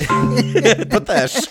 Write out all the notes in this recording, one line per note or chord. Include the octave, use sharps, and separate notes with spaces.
C#3 A3 G4 C6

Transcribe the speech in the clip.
to też.